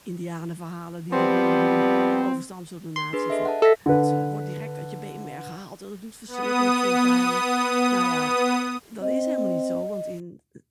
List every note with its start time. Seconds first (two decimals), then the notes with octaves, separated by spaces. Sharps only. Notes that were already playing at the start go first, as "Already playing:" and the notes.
1.12 F3 G3 B3 C4
2.96 C6
3.13 D4 G#4 B4
3.30 A4 D#5 E5
3.45 F#5 A5
3.62 A4 E5 A#6 B6
3.86 D3 B4
6.28 B3 D#6
9.02 C4 D#5